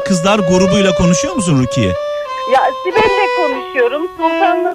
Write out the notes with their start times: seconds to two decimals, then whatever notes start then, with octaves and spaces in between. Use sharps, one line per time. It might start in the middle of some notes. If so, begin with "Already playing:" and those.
Already playing: C#5
0.36 C#5
0.67 D5
0.99 C#5
1.31 C5
1.64 C#5
1.94 D5
2.27 C5
2.91 B4
3.55 F#4
4.18 E4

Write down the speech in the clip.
kızlar grubuyla konuşuyor musun Rukiye? Ya Sibel'le konuşuyorum, Sultan'la